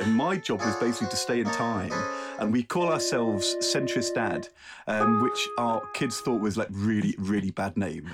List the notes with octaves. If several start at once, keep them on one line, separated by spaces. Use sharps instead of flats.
A4
F4 G#4 A4 C#5 D5 F#5
F#4 C5
A#3 D#4 C#5 A5 A#5
C#4 G#4 A4 B4 C5 D#5
F4 D5 D#5
G#4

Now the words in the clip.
And my job was basically to stay in time. And we call ourselves Centrist Dad, um, which our kids thought was like really, really bad name.